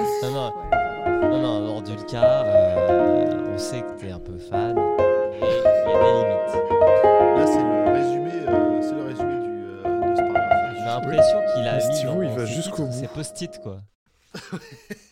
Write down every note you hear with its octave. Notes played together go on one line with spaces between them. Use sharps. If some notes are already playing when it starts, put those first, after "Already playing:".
Already playing: G#4
F5
F4
D#4
D#5
D#5
C5
F4
D#4
F4
G#4
C5
C5
D#5
A#4
C5
A#4
A#4
A#4
D#5
C5
G#4
F4
D#4
D#4
F4
F4
D#4
F4
F4
F4
F5
F5
F5
D#5